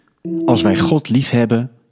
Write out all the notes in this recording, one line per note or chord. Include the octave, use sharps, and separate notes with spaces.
F3 E4